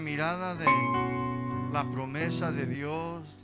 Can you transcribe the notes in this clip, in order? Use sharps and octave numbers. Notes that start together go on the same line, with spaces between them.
B2 C#4 C6 C#7
B1 B2 E3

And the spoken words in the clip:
mirada de la promesa de Dios,